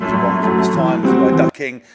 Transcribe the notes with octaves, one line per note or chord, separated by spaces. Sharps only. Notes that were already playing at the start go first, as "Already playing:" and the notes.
Already playing: F#2 F#3 A3
F#2
F#3 A3
E3
G3 C4 F#4
E3